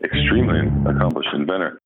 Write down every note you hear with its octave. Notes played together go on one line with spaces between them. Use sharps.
C#2 D3
D#2 G#2 F3
C#2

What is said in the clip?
extremely accomplished inventor.